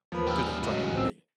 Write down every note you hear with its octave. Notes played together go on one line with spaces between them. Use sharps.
D#2 F3 A#3 B4
G3 C#4 G5 E6 F6
A2 C#3 F#3 G#3 F#4
A1
C#2 C4 E6